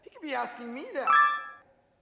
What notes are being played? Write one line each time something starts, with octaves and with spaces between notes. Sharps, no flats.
D6 E6 G#6 A6